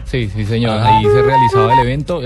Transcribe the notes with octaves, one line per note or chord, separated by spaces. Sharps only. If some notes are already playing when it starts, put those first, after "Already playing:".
A5
G#4
A#5
G4
A#5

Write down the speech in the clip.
Sí, sí, señor. Ajá. Ahí se realizaba el evento.